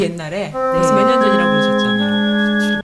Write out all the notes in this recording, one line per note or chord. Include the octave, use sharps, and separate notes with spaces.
C4
G#3 G#6
D4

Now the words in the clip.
옛날에 네. 벌써 몇년 전이라고 그러셨잖아요. 7,